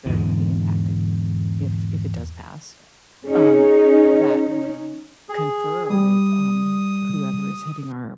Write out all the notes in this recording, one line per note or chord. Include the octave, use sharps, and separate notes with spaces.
E2 G#2 D3
C#4 D#4 G#4
G#4
G3 D#6